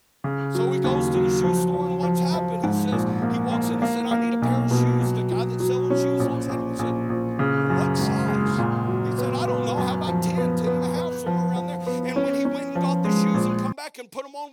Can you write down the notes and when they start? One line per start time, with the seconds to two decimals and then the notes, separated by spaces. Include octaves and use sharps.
0.24 C#3
0.55 F#3
0.84 D#2
1.15 F#3
1.43 F3
1.74 F3
2.03 F3
2.34 F3
2.64 G#2
2.92 A#1
3.22 A#3
3.52 A#3
3.82 A#3
4.11 A#3
4.42 B1
4.71 B2
5.01 F#3
5.31 F#3
5.60 F#3
5.90 C#4
6.20 A#1
6.49 A#1
6.79 A#1
7.10 A#1
7.39 C#3
7.70 F#2
7.99 G#1
8.28 G#3
8.58 A#2
8.88 F#3
9.18 B3
9.48 B3
9.77 F#2
10.07 F3
10.38 B3
10.67 B3
10.96 B3
11.26 F3
11.56 F3
11.87 B3
12.16 C#4
12.45 C#4
12.75 F3
13.05 G#3
13.34 A#1